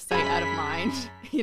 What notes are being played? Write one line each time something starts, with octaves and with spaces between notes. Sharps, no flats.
F#2 G#4 B5 B6